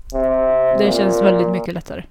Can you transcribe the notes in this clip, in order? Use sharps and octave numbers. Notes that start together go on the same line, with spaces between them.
C3
A#2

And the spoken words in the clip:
Det känns väldigt mycket lättare.